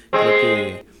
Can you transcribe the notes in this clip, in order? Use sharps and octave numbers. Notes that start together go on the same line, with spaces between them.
G#3 C4